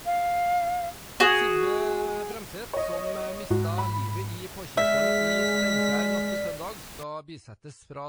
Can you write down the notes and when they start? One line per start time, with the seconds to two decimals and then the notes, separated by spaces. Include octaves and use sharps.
0.06 F5
1.20 F#4 G#4
2.73 C#5 D#5
3.51 G#2 F#4
3.78 B5
4.77 G#3 D5 E5 F6 B6